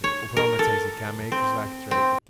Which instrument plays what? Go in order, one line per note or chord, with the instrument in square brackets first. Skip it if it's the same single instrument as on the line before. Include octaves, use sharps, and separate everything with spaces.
[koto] C#5
A#4
A4
C4
C4